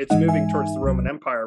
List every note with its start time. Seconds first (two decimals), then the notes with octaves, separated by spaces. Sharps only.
0.10 G#2 E3 G#3 D#4 D#5 F#5
0.28 E5 G#5
0.83 C2 C3 F#3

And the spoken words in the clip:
it's moving towards the roman empire